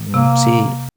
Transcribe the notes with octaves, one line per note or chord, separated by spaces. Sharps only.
C3 A#3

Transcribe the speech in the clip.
mse